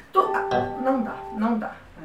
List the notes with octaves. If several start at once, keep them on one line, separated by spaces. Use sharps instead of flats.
G4 A4 A5
B2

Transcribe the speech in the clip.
Ah, não dá, não dá.